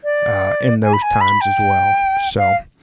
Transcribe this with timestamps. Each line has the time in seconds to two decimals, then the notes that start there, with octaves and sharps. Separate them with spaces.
0.03 D5
0.82 G#5
0.93 B5
1.02 G#5
1.20 B5
1.40 G5
2.38 F5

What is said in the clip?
uh, in those times as well. So